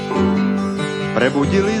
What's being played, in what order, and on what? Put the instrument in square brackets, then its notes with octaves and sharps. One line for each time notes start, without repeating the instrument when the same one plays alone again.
[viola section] B3 A4 [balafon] C#4 A5 [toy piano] F#4